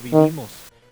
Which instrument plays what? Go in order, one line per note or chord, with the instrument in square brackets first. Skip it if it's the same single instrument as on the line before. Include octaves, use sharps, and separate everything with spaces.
[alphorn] D#3